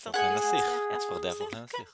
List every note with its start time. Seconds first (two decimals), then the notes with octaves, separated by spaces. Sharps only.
0.14 G#4 F#5 G#5